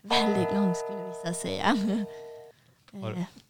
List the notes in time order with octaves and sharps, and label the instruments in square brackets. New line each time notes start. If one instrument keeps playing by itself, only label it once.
[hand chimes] A#4 D#5 E5 F#5 A5 B5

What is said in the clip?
Väldigt lång skulle vissa säga. Har, Eh,